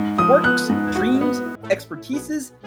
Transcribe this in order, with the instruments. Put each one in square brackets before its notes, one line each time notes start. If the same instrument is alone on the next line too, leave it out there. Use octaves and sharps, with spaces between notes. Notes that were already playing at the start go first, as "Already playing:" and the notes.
Already playing: [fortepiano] G#2
[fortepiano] F3 [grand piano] D#6
[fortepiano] B3 [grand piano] F#6
[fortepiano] G#2
F#4
B3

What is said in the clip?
quirks, dreams, expertises,